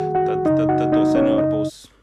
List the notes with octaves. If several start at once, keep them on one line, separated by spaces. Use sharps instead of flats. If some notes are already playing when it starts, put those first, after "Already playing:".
Already playing: F#2 D#3 F#4 G#4 F#5
F#4 F#5
F#2 C#3 D#4 D#5
F#4 F#5
D#4 D#5
C#4 C#5
F#2 C#3 D#4 D#5